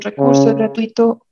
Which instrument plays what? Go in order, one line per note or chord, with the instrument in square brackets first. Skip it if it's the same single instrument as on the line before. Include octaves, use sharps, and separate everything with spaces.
[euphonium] C#3